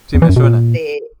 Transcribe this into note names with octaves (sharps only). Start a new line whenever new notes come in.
E2
E3
F#2
B2
A#2